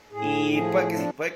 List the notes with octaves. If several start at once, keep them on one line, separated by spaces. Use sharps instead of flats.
A2 G#4
F3 G#4
D4 A4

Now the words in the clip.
Y puede que sí, puede